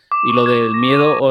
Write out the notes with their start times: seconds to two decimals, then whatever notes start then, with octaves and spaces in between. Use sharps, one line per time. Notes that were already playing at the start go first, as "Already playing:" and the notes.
0.12 D6
0.30 C#6
0.46 G#6
0.74 A#6
0.96 D#7